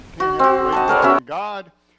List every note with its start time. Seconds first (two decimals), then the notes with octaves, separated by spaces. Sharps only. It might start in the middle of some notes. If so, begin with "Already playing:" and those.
0.20 F#4
0.39 C4 F#4
0.72 D#5 F#5 A5
0.88 G#4 A#4 C#5 D5
1.02 B3 C#4 F#4 E5